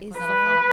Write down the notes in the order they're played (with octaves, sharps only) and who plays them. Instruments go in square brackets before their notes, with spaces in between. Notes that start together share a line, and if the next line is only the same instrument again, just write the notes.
[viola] B4